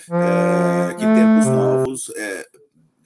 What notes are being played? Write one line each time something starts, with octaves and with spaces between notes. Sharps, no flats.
F3
A3
C3